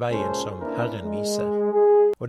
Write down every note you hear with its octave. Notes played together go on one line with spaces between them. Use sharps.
C#2 A#2 G#3 C#4 A4 C5
A#3 C#4 D4 E4 A#4 B4
G#3
G#4